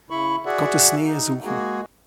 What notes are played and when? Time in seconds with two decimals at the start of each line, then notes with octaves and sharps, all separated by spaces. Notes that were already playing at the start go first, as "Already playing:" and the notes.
0.10 C#3 E4 B5 C#6
0.46 F#4 G#4 D5 E5 F#5
1.06 D#4
1.45 G#3 A#3 F#4 G#4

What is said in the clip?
Gottes Nähe suchen.